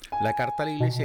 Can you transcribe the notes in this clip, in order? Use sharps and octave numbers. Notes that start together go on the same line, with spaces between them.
G#5
B2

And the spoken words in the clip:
La carta a la iglesia